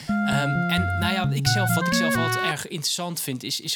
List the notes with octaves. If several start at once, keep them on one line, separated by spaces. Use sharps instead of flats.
G#3 F5
C#3
F3
F#2
G#3
C#3
A#2 F#5
F3 F5
C5
A#3 C#5
A#2 F#4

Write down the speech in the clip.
Ehm, en nou ja, ik zelf, wat ik zelf altijd erg interessant vind, is, is